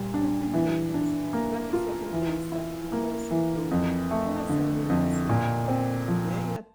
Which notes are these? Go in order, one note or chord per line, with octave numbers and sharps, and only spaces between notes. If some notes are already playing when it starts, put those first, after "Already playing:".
Already playing: A#2 G3
D4
E3
D4
A#3
F4
E3
E4
A#3
E3
F2
A3
D3
F2
A#2
C4
F3